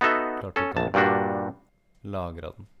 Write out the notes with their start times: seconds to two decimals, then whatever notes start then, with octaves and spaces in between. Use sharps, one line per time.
0.01 B3 D#4 F#4 A4 E5
0.56 C#4 A4
0.76 A#1 A5
0.94 G2 A#2 G3 D4 F#4